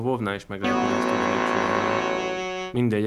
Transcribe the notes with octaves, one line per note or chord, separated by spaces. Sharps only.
A1 F#3 B3 C#5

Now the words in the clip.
WoW-nál is meg lehetne ezt ugyanígy csinálni. Mindegy,